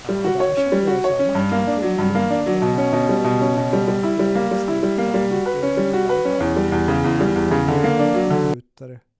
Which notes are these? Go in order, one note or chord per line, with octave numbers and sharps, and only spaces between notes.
G3
F#4
C#5
C#4
G3
F#4
C#5
C#4
G2
A#3
D4
F#3
G2
A#3
D4
F#3
B2
C#4
B2
G3
B2
C#4
B2
G3
G3
E4
G3
A#3
G3
E4
G3
A#3
G3
F#4
B4
C#4
G3
F#4
B4
C#4
E2
G3
E2
C#3
E2
G3
E2
C#3
D3
A#3
D4
F#3
D3